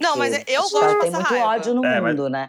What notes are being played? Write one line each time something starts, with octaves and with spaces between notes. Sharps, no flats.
G#4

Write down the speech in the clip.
Não, mas eu gosto de Tem passar muito raiva. ódio no É, mas- mundo, né?